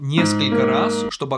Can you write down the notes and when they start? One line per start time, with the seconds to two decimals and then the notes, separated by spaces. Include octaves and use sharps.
0.18 G#2
0.52 A#3